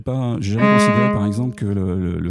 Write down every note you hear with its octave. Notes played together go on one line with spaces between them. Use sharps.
G#3